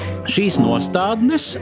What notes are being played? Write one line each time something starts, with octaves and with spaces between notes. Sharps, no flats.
C#3 F#3 C#4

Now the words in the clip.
Šīs nostādnes,